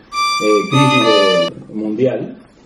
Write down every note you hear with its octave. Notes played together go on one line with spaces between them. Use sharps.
D6
D4 D#6
D5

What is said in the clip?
eh, crisis mundial.